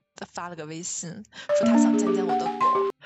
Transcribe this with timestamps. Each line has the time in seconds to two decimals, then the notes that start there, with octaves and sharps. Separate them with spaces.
1.49 D5
1.63 A#3
1.74 D4
1.93 G#4
2.07 G4
2.29 F#5
2.46 G#5
2.61 C6
2.75 G4